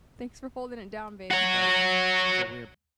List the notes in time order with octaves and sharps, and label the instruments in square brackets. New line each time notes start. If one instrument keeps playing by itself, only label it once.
[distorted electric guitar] F#4 C#5